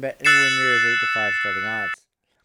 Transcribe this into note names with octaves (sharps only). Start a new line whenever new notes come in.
E6 F#6 A6 C7 C#7 E7